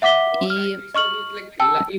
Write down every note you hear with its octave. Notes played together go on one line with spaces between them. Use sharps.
E5 F#5 D6 B6 G7
F6
D#5 C#6 F6 F#7
G5 A5 E6